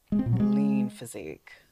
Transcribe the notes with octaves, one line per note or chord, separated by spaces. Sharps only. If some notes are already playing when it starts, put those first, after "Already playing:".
G#3
C4
A#2
F#3
G#3